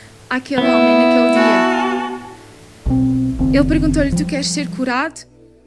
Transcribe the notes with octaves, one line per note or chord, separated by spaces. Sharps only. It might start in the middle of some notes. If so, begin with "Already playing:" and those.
B3 E4
F#4 G#5 A5
B1 B2 C4
F1 D#2 C#3 C4
F3 G3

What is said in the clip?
àquele homem naquele dia. Ele perguntou-lhe: Tu queres ser curado?